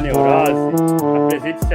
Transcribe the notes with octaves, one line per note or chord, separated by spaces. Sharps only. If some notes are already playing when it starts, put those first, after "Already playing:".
C#3
D3
E3
D3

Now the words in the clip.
Neurose, apresente-se